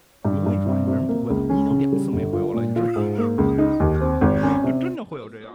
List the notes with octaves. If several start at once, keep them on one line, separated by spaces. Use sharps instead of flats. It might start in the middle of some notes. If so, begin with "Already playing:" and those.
G2
G2
C3
C3
A#3
C#2
C#4
C#3
G3
G1
F4
A#2
F4
G#2
A#3
C#2
D#4
D#2
C4
G#1
C#4
C3